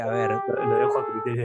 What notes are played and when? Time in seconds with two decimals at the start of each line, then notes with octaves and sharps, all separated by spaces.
0.11 G4
0.57 G#4
0.92 A4